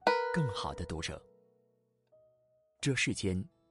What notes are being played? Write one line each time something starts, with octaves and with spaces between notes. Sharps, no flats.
A#4 B4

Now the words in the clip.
更好的读者。这世间，